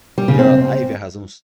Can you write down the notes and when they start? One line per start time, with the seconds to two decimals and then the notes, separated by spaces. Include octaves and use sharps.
0.18 G3
0.28 C#3
0.39 C4